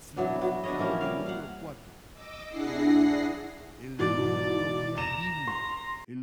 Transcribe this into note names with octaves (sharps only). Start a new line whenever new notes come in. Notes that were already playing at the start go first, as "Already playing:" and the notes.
E3 F#3 B3 D4
F#3 B3 F#4
D4 B4 C#5 D#5
E3 F3 A#3 C#4
G3 F5
F5 F#5
D#5 D6 E6
D4 E4 G#4 F#5 A#6 C7
G#2 B2 E3 D5
A#5 E7
C6